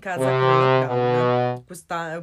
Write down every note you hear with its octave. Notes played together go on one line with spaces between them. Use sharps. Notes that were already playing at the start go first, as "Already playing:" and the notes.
C3
B2